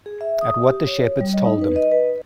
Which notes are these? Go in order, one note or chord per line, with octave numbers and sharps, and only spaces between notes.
G#4
E5
D#6
G4
C#5
G3
D#5
D#4
B4
D#5
B4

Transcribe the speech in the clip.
at what the shepherds told them.